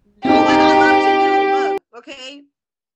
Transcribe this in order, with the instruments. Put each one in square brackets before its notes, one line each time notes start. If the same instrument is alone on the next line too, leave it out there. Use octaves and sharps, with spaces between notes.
[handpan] C4 D#4 [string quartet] G4